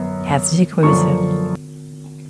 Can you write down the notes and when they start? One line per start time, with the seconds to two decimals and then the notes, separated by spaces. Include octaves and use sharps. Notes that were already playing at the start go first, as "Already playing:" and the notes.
Already playing: F#2 B3
0.83 F#2 D3 F3 A#3 C#6